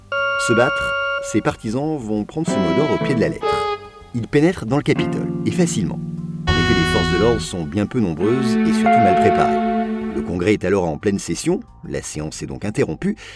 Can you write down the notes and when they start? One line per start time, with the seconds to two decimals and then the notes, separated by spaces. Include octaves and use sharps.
0.12 C#5 F6
2.48 F#3 G3 C4 E4
3.01 C2 E3 A3
3.43 G#4 A4 D5
4.96 D#2 C#3 F3
6.48 G1 E2 F#4
8.20 A3 F#4
8.86 F5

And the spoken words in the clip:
Se battre, ses partisans vont prendre ce mot d'ordre au pied de la lettre. Ils pénètrent dans le Capitole, et facilement. En effet, les forces de l'ordre sont bien peu nombreuses et surtout mal préparées. Le Congrès est alors en pleine session, la séance est donc interrompue,